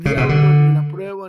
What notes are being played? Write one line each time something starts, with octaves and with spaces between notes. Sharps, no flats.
C#3
B2
D3